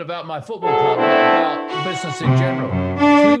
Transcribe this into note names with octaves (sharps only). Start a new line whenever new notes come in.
G#2 F#3 G#4 A4
A3 B3 C4 D4 E4
F#4
C3
F#2
D4